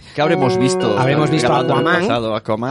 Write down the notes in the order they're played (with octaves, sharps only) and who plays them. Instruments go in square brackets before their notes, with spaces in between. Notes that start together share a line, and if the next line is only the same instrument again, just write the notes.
[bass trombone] F#3 [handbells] F#5
[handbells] F#4
F#4
B4
[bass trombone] E3 [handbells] F#5
[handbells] F#4
F#4
B4
B4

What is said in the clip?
¿Qué habremos visto? Habremos visto Aquaman, pasado, Aquaman.